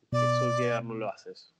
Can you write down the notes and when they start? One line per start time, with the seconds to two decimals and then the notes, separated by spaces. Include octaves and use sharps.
0.12 B2 D5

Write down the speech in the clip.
Que Solskjaer no lo hace eso.